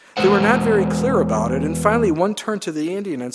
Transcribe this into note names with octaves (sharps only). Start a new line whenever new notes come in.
E2 D#3 G#3 A#4 C5 F#5